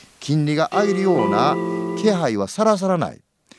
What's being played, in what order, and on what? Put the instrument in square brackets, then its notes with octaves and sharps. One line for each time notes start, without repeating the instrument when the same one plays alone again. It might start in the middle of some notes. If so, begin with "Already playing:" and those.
[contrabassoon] F3 [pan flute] G4
[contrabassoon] A2 [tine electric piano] F3 B5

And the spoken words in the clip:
金利が上げるような気配はさらさらない。